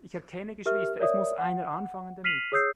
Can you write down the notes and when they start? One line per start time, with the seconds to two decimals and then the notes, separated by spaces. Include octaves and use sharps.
0.66 G4 A#4 E5 F6
0.99 A#4 C#5 D5 E5 D#6
1.38 F#5
2.24 F6 B6 C7 D#7 F7 F#7
2.52 G#4 C#5 D#6 E6 G6 C7